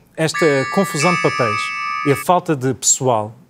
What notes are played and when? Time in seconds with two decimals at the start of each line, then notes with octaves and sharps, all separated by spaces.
0.34 D6 G#6 A6 B6 C#7
1.00 D6 D#6 C#7 D7 E7
1.53 C#7